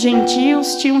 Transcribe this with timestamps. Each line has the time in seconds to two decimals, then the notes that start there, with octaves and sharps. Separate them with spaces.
0.12 F4 B4 F#5 G5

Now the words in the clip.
gentios tinham